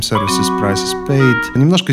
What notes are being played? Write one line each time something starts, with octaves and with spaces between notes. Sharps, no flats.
C#5 B5 C#6 D6
F#3 C4 F#4
D#4 A#4 D#6